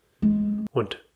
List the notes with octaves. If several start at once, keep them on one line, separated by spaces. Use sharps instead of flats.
G#3